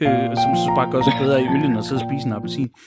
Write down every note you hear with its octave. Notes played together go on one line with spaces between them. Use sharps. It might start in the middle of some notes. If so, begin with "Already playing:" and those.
A#2 F5
G5
F3
A#5
A#2 A#5
F3 A5
A#2 G5
F3